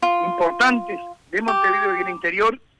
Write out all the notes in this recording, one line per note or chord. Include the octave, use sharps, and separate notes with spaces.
F4
G4